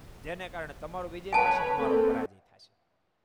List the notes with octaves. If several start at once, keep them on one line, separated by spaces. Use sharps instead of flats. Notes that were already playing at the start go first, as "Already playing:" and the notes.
B4 C#5 G#5 A5
A#3 C4 A4